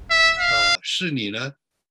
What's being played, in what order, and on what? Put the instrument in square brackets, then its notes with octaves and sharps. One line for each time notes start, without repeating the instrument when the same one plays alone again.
[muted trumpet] E5
F5